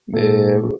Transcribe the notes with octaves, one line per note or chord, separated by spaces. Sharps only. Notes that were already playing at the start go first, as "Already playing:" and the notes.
A#2 A4